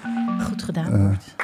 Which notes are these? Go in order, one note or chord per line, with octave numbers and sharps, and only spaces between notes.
A#3
A#3
F#3
A3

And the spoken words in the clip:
Goed gedaan, Bart.